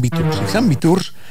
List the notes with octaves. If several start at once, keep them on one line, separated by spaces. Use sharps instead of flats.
E3
D#3
G2